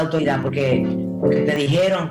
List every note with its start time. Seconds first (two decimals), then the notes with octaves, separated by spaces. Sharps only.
0.20 G2 F#3 C4 E4
0.71 A2 F#3 A3 C4 E4
1.22 F#3 A3 D4 A4 C5